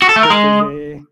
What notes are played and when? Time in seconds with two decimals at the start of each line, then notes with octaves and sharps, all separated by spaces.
0.02 F#4
0.09 A4
0.16 A3
0.23 A#4
0.30 G#3